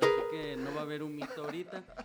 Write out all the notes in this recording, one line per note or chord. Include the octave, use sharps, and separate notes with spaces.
G#4 A#4 B4